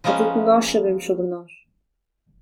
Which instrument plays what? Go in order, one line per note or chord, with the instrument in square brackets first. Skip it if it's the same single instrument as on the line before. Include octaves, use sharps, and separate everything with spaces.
[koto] F3 G#3 A#3 B3 C#4